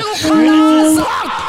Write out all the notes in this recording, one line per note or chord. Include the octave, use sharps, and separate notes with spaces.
D#4